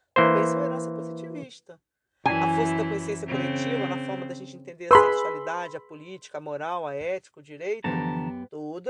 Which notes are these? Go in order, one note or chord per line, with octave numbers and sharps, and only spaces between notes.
E3 A#3 C5
F#2 E3 E4 G#5
C#3 C4
G#4 B4 B5 C6 E6
F#2 D3 E3 F3 B3 G4 A5 A#5